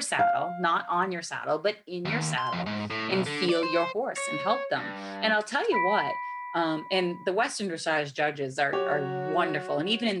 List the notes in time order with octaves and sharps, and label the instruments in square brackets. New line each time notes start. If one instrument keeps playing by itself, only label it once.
[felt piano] F5
[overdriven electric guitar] D#2
C6
F2
G#2
A2
B1
D3
D5
C5
C#5
G2
[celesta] B5 B6 D7
[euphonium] F#3 [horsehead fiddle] F#4 [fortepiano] G4 [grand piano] C#5